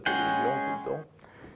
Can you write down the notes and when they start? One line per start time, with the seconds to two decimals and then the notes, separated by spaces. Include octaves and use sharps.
0.06 G#3 C#4 G#4 F#5 G5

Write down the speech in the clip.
télévision tout le temps.